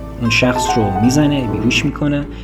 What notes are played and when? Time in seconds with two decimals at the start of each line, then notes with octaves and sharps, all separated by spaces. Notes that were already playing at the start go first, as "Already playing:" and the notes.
Already playing: E2 C3
0.43 D#5
0.56 A5
0.69 F#5
0.82 G5
0.96 F#5
1.48 G#2 E3 A3